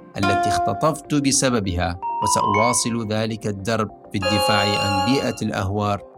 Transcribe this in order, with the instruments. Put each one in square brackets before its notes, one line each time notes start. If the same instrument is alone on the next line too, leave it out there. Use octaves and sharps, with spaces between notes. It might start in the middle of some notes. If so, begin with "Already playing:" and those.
[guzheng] F4
[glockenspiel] A#5
B5
C6
C#7
[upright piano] C5 D#6 [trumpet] C#5 [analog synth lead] G#5 [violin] F6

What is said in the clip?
التي اختطفت بسببها وسأواصل ذلك الدرب في الدفاع عن بيئة الأهوار